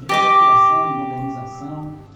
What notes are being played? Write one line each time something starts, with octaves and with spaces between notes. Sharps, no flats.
G4 D#5 D6